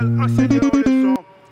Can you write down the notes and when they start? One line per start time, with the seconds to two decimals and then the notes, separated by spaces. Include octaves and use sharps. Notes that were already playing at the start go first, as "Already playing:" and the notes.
Already playing: A#2
0.38 C4
0.50 C#4
0.62 C#4
0.73 C#4
0.86 C4